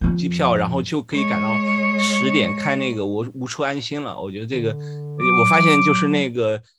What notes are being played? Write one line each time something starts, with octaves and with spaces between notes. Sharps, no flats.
F2 F3
G#3 C#5
D3
F#3 D6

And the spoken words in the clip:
机票，然后就可以赶到十点看那个我无处安心了。我觉得这个。呃，我发现就是那个